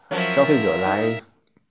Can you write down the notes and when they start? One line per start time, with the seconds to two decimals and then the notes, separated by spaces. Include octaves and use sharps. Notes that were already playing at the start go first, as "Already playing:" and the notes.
0.11 F3 F#3 C#4 A#4 E5
0.86 D#4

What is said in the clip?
消费者来